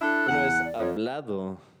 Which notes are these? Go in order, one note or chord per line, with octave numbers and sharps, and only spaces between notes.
D4 E4 A4 F#6
E2 F#5
D5
F2 C#5